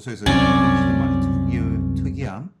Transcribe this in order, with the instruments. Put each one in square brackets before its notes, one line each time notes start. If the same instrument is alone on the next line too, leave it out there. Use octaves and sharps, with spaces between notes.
[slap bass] C2 F#2 C4 [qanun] C#4 D5